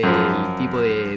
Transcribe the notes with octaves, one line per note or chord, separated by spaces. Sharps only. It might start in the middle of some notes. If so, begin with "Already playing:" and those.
F#2 F3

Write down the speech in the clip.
el tipo de